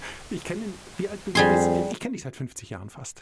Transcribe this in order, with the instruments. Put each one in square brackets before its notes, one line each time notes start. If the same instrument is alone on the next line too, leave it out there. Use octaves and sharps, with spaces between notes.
[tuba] F2 [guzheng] G3 G#4 C6